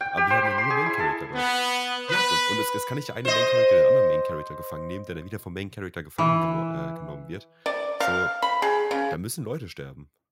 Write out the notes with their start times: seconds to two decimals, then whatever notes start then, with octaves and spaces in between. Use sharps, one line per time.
0.01 G5
0.17 G4
0.30 C5
0.45 B5
0.58 C6
0.70 G#4
0.86 E4
0.99 A4
1.35 B3
2.09 B4
3.25 C5 D#5
6.18 E3
7.66 D5
8.00 F5
8.42 B5
8.62 G#4
8.91 C#3